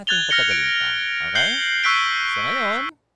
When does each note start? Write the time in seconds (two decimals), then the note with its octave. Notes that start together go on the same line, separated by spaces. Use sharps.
0.07 F#6 G#6 A6 F7 G7
0.30 F6 A#6 C#7 G7
0.51 D7
1.35 F#6 G6 C7 F#7 G7
1.83 C#6 E6 F#6 B6 D7 G7